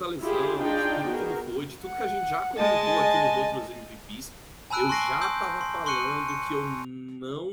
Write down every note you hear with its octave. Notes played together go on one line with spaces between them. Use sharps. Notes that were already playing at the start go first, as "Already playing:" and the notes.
E4 F4 G4 G#4
D4 D#4 F4 G#4 D5 G5
B3 F#4 G#4 A#4
F#5
G#3 D#5 G#5 A5 A6
G#5 A5 B5 E6 F#6 D7
C6 C#6 F#6 A#6 C7 D7
C6 D#6 E6 G6
C6
C6 C#6 F#6 C#7 D#7
C#7